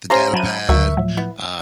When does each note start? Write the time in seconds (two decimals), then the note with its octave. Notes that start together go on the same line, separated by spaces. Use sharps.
0.10 C#4 G4 C5 C#5 F5 A#5
0.34 F#3 A5 B5 D#7
0.69 D2 D3 F#3 A#4 E5 C#6
0.97 A2 F3 F#3
1.17 B3 E4